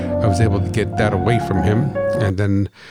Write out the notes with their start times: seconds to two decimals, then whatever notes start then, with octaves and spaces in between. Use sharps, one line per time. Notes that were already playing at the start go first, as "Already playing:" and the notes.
Already playing: F#1 F2 F3 B3 D4
0.10 D5
0.25 F5
0.39 G#1 G#2 F3
0.93 F5
0.97 C#2 C#3 F3 A3 F#5
1.12 F#5
1.26 F5
1.41 G#5
1.56 G#2 F#3 C#4 F#5
1.95 C#5
2.14 D3 F3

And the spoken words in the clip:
I was able to get that away from him. And then